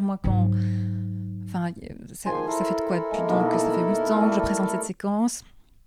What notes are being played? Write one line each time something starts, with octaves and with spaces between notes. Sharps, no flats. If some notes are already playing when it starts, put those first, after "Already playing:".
G#2 F#3
D#3 F3 G#4 C5 G#5 C6
E4 A4 A#4
G#3 A#3
B2 D#3 A#3
G3 A3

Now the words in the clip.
Moi, quand. Enfin, ça, fait de quoi depuis donc Ça fait huit ans que je présente cette séquence.